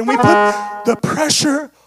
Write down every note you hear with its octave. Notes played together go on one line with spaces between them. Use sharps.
G#4
A#4
B3
G#3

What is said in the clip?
And we put the pressure